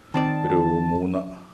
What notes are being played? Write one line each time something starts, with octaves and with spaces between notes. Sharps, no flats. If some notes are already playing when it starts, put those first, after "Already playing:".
D#3 C4 D5 A5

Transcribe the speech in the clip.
ഒരു മൂന്ന്